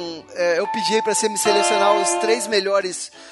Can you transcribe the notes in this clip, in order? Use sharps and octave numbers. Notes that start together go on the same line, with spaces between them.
A5
F4 D5 D#5 A5 E6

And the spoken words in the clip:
é, eu pedi pra você me selecionar os três melhores,